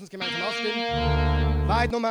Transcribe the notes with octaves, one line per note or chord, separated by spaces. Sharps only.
A#3
D2 D3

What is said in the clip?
uns gemeinsam aufstehen. Wahrheit Nummer